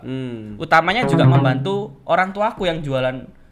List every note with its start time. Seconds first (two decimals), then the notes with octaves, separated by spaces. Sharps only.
1.02 C#3
1.13 E3
1.24 C3
1.35 C#3